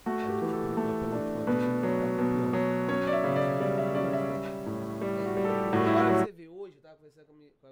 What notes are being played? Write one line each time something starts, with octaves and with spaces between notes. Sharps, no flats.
A3 F#4
G4
E3
A4
A3
D4
B2 B4
F#3
B2
F#3
C#4 C#5
D5
E5
C#3
D5
G3 D5
E5
C#4 D5
E5
G3
A2
G3 D5
F#4
G3
A4
G4
A2 F#4
E4
F#4
F#3